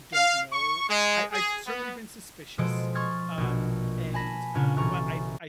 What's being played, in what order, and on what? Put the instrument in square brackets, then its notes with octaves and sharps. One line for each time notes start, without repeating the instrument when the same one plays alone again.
[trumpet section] F5
C#6
G#3
G#4
B3
[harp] B2 F3 G#3 A4 D#6 D7
C6 C#6 D#6 F6 G#6 A6
A#1 B2
G#5 A5 B5 A#6
A#2 C#3 C#4 D4
A1 B2 A#5 C#6 A6